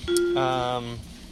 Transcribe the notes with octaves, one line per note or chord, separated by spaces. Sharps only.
F4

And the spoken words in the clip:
um,